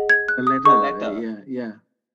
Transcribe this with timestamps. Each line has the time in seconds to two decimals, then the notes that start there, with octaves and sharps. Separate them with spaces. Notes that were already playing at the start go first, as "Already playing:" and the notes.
Already playing: G#4 D#5 F#5
0.10 G#6
0.28 F#6
0.47 D#6
0.65 G#4 D#5 F#5 C#6